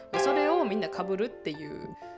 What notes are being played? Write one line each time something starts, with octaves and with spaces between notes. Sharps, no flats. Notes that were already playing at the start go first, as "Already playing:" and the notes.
G4 C5 F5 G#5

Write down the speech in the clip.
それをみんなかぶるっていう